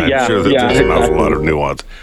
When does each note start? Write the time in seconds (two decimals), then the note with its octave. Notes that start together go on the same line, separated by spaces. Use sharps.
0.14 B3
0.69 G#1 F#4 G4 A#4 C#5 D5